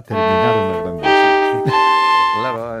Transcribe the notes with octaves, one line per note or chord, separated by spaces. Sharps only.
A3
D#4 G4
A5 C6